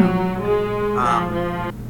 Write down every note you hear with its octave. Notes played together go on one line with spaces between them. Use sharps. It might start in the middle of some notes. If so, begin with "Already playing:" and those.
Already playing: F#3
G#3
F3
F3